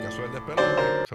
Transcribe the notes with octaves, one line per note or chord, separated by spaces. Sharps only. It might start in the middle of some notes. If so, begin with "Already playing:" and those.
Already playing: A2 F3 D5
D#2 D3 F#3 C5 D5
A#4 C5